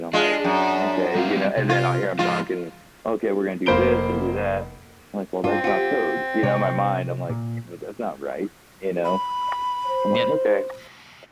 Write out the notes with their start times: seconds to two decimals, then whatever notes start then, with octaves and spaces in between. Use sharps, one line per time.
0.13 G#3 D4 F4
0.44 F#2
1.15 G3 C4 F5
1.57 C3
1.69 F4
2.19 F3 G#3 F4
3.66 F1 A#3 C5 B5 D7 G7
5.44 G2 C4 D4 F4
5.64 F4 G4 F#5
6.43 C3 C#5
7.29 A#2
9.04 B5
9.86 C5